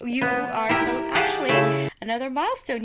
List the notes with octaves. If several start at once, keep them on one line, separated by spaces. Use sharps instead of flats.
B3
E4 G4 A#4
G4 G#4 D5 F5 F#5 A5
C#3 A3 E4 A4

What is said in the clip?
You are, cel- actually, another milestone.